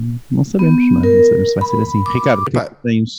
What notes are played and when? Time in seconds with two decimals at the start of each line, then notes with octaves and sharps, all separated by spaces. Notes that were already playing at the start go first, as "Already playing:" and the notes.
0.59 B3
1.03 A#4
1.61 B5
2.06 D6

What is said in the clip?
não sabemos, não é? Não sabemos se vai ser assim. Ricardo, é Epá, que tens?